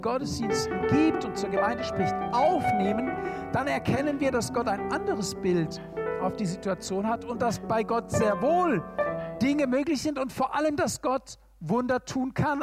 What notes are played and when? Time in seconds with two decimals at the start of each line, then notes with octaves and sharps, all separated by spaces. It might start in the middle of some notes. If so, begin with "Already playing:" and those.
Already playing: F#3 C4
0.21 D3
0.42 G4
0.50 E2 A4
0.71 F#4
0.78 E2 A4
0.92 G4
1.07 E2
1.14 F#4
1.35 G3 G4
1.57 D5
1.64 E2
1.78 E5
1.93 G3
2.00 F#5
2.20 E3 G5
2.37 F#5
2.42 G5
2.50 B3
2.64 F#5
2.78 F#2
2.85 E5
3.07 E3 F#4
3.16 G4
3.25 F#4
3.35 F#2
3.64 E3
3.92 C3 F#4
4.21 E2
4.49 C3
4.78 G3 G4
5.07 G3
5.35 G3
5.64 E3
5.92 E3 A4
6.06 B4
6.21 C4
6.49 A3
6.78 A3
7.06 F#2
7.35 F#3
7.63 F#3
7.92 A3
8.14 D5
8.20 F#3 C5
8.49 F#3
8.77 A3
8.98 D5
9.06 E3 E5
9.35 E3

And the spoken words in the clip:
Gottesdiensten gibt und zur Gemeinde spricht, aufnehmen, dann erkennen wir, dass Gott ein anderes Bild auf die Situation hat und dass bei Gott sehr wohl Dinge möglich sind und vor allem, dass Gott Wunder tun kann.